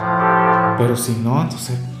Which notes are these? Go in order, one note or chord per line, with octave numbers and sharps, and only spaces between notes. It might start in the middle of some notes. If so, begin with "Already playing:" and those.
Already playing: A2 F3
G4 A4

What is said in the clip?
Pero si no, entonces